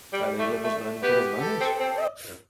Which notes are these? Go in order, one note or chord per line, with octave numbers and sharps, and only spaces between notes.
G3
A3
A3
B3 G4
A4
C4
C4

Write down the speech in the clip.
Ale ile można o nim porozmawiać? No,